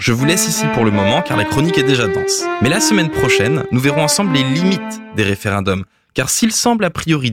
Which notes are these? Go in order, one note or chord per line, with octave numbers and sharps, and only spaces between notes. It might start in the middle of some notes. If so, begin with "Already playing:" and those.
A3
A3
D4
D#4
G4
G4
F4
D#4
G4
D4
C4
A3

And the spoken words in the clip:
je vous laisse ici pour le moment car la chronique est déjà dense. Mais la semaine prochaine, nous verrons ensemble les limites des référendums, car s'ils semblent a priori